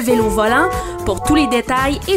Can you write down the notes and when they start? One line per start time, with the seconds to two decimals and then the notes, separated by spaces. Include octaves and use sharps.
0.10 F4 A4
0.46 B4 F#5 C#6
0.83 F4
1.19 B4 F#5 C#6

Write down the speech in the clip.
vélo volant. Pour tous les détails et